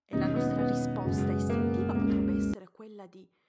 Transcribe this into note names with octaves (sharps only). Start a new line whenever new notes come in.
E1 E2 D#3 F#3 C#4 D#4
B3
B3
F#2 C#3 G#3
A#3
C#2 B2 G#3 A#3 C#4 F#4